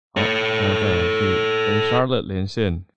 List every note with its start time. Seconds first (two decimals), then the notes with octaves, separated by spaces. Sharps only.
0.17 A4 C#5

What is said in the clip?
那再来是跟 Charlotte 连线。